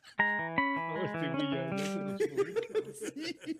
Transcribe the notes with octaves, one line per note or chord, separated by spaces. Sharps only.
G#3 A#5
E3
C#4 B5
E3
G#3
E3
C#4
E3
G3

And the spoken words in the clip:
No, este güey ya, ya se nos fue.